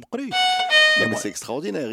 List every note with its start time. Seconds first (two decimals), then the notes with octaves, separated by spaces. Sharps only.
0.32 F#5
0.71 D#5